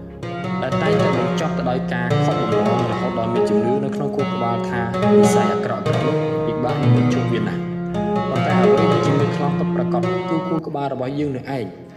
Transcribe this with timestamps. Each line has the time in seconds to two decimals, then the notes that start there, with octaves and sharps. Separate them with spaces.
0.23 F3
0.44 F#3
0.72 F#3
0.86 G#3
0.92 F3
0.99 F#3
1.13 F3
2.10 D3
2.31 F3
2.52 G#3
2.66 F#3
2.79 F3
2.92 F#3
3.36 G#3
4.19 F#3
4.94 F#3
5.02 G#3
5.23 F#3
5.86 D#3
5.93 F3
6.01 D#3
6.69 D3
6.83 B2
6.96 D#3
7.11 F3
7.94 G#3
8.16 F#3
8.36 F3
8.50 F#3
8.64 G#3
8.77 F#3
8.92 F3
9.05 D#3
9.19 F3
10.03 F#3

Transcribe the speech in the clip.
ដែលតែងតែបញ្ចប់ទៅដោយការខកបំណងរហូតដល់មានជំនឿនៅក្នុងគូក្បាលថានិស័យអាក្រក់អាក្រក់នោះពិបាកនឹងបញ្ឈប់វាណាស់ប៉ុន្តែអ្វីដែលជាមេខ្លោងពិតប្រាកដនោះគឺគូក្បាលរបស់យើងនឹងឯង